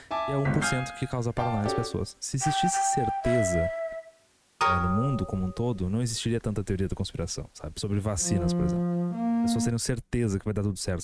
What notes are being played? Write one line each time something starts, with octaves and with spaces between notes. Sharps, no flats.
E5 G#5 A5 D6
G1 C#2 B6
F5 G#5 D#6 F6 G6 C7
D5 F5 G5 A5
C#4 F#4 G4 A4 D5
G5
G5
E5
G4 A#4 C#5 D#6
F3
A#3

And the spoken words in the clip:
E é 1% que causa paranoia nas pessoas. Se existisse certeza eh, no mundo como um todo, não existiria tanta teoria da conspiração, sabe? Sobre vacinas, por exemplo. As pessoas teriam certeza que vai dar tudo certo.